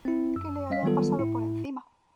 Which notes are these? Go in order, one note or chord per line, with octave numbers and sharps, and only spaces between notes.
C4 E4
F#2 E6
G3 C#4 D#5 F5 B6
D#3 F#3 G3 B3 F4 A4
A2 E4